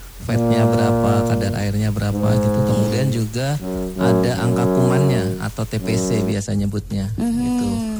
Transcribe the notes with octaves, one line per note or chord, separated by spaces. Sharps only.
A#2
G#2
F#2
F#2
F#2
F#2